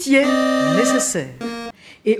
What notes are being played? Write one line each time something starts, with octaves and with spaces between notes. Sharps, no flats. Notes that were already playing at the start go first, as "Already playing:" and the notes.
C4 D5 D#5
A#3